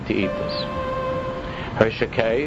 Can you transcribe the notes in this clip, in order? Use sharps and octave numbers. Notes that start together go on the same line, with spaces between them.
C5 D5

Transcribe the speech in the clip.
to eat this.